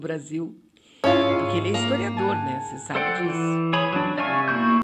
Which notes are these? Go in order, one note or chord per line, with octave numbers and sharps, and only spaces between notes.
G#2 C#4 E4 F4
G#2 F5 D#7
A#3
F#5 G#5 A5
A4 C5 D5 F#5 G5
E3
G#4 C#5 B5
F#3 D4
D5 E5 F5 G#5 C#6
A#3 E4 C#6 G6